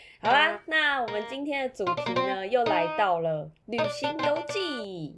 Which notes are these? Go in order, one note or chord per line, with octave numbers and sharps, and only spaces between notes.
A#3
G#3
A#3
F4
D4
A#3
C4
D#4
D#4
D4
D4
C4
D4
D4
D4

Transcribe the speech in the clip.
好啦，那我们今天的主题呢，又来到了旅行游记。